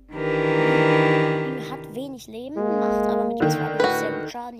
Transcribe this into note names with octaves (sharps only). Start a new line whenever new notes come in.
D#3 E3 D4 G4 A#4 B4
G#3 A#3
D3 D#3
A2 F#4 B4